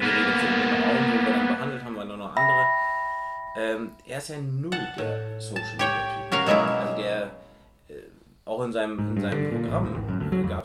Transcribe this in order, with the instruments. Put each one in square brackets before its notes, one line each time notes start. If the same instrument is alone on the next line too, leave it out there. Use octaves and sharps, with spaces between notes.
[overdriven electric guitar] A#3 B3
[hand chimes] E5 G5 B5 A#6
[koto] F#5 A5
A2
A5
G4 C#5 G5
C#4 F#4 A#4 F5
B2 F#3 G#3 A#3 E4
[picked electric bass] G#2
G2
D3
A#2
A1
D#1
G#1
F#2
D2
F#3
F2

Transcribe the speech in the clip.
geredet, so in dem Raum, wo wir dann behandelt haben, waren noch andere. Ähm, er ist ja null der Social Media Typ, ne? Also der äh, auch in seinem, in seinem Programm äh, gab